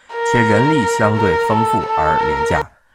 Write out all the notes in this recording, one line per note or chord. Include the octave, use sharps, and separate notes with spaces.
A#4
A#4
A4
A4
A#4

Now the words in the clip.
且人力相对丰富而廉价，